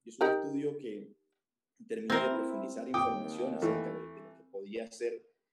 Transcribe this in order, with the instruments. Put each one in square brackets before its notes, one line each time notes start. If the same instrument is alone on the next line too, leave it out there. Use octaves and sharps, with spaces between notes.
[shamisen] D#4 G4 A#4
[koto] C4 A#4 [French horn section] E4
[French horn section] D#2 [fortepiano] G5 D6 D#6
[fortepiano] E3 A3